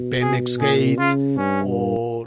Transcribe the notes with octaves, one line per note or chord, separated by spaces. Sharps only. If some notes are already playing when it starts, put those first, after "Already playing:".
Already playing: B2
G#4
A#2 G#4
C#3 F4
G2 C#4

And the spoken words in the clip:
Pemex Gate o